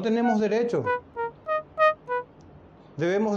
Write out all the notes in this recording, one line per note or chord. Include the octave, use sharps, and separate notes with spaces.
F#5
B4
A#4
D#5
D#5
B4